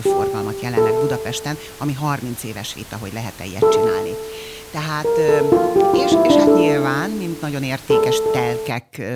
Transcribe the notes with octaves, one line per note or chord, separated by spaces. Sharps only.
G4
A4
A4
A#4
A4
F4
G4
F4
E4
D4
A4
A4
A4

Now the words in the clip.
forgalmat jelenleg Budapesten, ami 30 éves vita, hogy lehet-e ilyet csinálni. Tehát és, és hát nyilván, mint nagyon értékes telkek